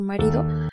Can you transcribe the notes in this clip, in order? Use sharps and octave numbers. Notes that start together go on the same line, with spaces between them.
D#2 A4